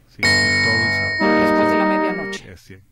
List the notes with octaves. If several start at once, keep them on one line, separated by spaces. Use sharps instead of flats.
G1 A#6 C#7
G3 A#3 D#4